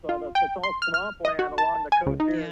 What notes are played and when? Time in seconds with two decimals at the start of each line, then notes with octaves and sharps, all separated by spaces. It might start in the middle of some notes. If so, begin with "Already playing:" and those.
0.09 F4
0.35 G5
0.63 C6
0.82 F6
0.94 F6
1.25 D#5
1.39 F#4
1.58 A5
1.92 G#5
2.06 C#2
2.20 D#4